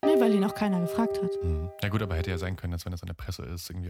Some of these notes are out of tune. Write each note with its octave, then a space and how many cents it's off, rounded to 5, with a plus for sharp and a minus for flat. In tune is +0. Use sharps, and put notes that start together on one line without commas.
G4 +10 D#5 +15